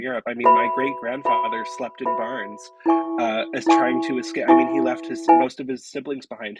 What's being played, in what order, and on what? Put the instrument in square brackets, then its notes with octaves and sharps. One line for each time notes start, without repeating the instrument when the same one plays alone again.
[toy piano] F#4 B4 E5 B5
F#4 B4 E5 B5
F#4 B4 E5 B5
E4 B4 E5 G#5 C#6
E4 B4 E5 G#5 C#6
E4 B4 E5 G#5 C#6
E4 B4 E5 G#5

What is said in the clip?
europe i mean my great grandfather slept in barns uh, as trying to escape i mean he left his most of his siblings behind